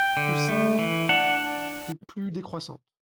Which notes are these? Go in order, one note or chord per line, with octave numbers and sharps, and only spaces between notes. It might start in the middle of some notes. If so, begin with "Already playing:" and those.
Already playing: G5
D3
A3
E3
D4 F#5